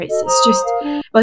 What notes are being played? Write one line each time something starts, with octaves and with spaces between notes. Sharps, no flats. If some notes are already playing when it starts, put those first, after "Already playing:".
F#4 A4 D#5
C5 A#5 D#6
A#4 F5
D4